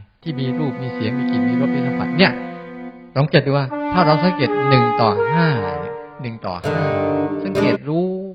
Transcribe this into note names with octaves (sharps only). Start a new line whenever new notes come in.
F3 B3
D4
G#4
A#4
D3
G2 D3 D#3
G3 G#3 D4